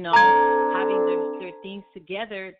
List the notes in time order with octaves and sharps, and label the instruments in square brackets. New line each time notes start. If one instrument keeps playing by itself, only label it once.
[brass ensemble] C4 D4 A4 [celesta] A#5 G#6